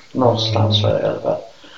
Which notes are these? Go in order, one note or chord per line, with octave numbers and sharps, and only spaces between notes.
A2
G#2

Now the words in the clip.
Någonstans där fall.